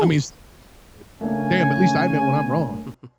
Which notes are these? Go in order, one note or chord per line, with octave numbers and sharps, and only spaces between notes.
C#3 A3 A#3 C#4 D4 G#5